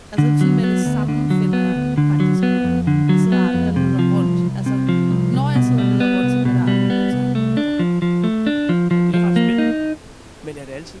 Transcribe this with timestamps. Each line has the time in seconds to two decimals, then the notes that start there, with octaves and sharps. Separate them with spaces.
0.18 D3
0.41 F#3
0.63 B3
0.86 D2
1.08 D3
1.30 F#3
1.53 B3
1.76 D2
1.98 D3
2.20 F#3
2.43 B3
2.64 F2
2.87 D3
3.09 F#3
3.32 B3
3.54 F2
3.76 C3
3.99 F3
4.22 C2
4.44 C2
4.66 C3
4.89 F3
5.11 C2
5.34 C2
5.56 B2
5.78 G3
6.00 B3
6.23 C2
6.45 B2
6.67 G3
6.90 B3
7.13 C2
7.35 A3
7.57 D4
7.79 F3
8.02 F3
8.24 A3
8.47 D4
8.69 F3
8.91 F3
9.14 F3
9.36 A#3
9.58 D#4